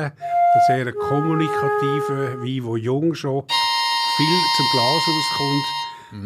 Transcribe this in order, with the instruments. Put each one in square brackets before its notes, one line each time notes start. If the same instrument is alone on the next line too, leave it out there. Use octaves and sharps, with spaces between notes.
[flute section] F5
G#4
[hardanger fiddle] A#5 C6